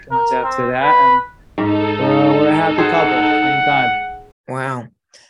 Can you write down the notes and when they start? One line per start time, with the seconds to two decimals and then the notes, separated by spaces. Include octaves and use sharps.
0.11 A#4
0.43 C4
0.81 B4
1.58 G#2 D#4 A4
2.78 G#4 C5 F#5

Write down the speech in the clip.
a few months after that. And we're a, we're a happy couple. Thank God. Wow.